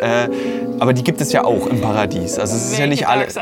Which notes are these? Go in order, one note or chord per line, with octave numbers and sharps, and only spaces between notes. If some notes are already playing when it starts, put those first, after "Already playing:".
Already playing: B2 G4
G#4
G#3
C#4
B3
G#3
A#3
B2
B2
G#3
G#3 B3
C#4
B2
D#4
B2
E4
G#3 A#4
B4
G#3
C#5
B2
E4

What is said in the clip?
Äh, aber die gibt es ja auch im Paradies. Also es ist ja nicht alle.